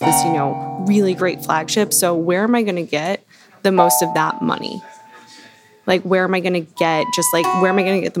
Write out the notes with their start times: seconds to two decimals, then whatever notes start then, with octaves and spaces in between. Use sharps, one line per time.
0.01 D#2 C#3 F#5 G5 A#5
3.77 D#5 F#5 A5
6.78 B5
7.44 F#4